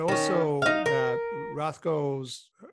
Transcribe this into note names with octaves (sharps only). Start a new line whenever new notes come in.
D#3 C#4
D#4 F5
A#4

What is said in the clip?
also that Rothko's